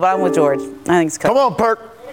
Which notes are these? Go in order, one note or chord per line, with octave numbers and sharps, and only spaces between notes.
C#4 D#4 G4 A4 D5